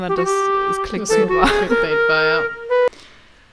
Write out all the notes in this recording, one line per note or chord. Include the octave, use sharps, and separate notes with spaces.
G4
F#4
G4
A4
F#4
G#4
A#4
A#4
B4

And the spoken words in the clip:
wir, dass es Das Clickbait nur war. Clickbait war, ja.